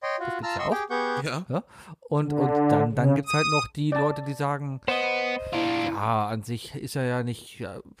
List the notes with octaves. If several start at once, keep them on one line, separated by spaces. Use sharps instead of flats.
C#5 D#5 G5 C6
F4 F#4
F4 A5 A#5 E6 F6
D#5 C6 C#6 E6
G4 G#4 G5
B3 G4 G#4 F#5 C#6 G6
D3
C#3
D#6
D5 A5
B3 C5 D#5
D4 E4 F4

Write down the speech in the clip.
das gibt's ja auch. Ja. Ja? Und, und dann, dann gibt's halt noch die Leute, die sagen, ja, an sich ist er ja nicht, ja,